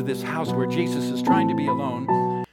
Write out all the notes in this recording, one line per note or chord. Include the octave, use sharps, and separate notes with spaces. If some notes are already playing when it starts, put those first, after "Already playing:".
Already playing: B2 G3 B3
B2 F#3 B3
A2 E3 A3 C4 A5
B5
B2 F#3 B3 A5